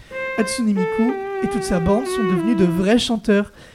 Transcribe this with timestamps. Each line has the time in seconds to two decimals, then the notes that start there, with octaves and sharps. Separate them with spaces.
0.13 C5
0.77 A4
1.09 G4
2.06 F#4
2.38 E4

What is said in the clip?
Hatsune Miku et toute sa bande sont devenus de vrais chanteurs,